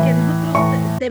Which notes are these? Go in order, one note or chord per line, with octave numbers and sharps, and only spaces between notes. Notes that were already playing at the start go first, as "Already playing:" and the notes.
Already playing: A2 E3
A2 E3 C#6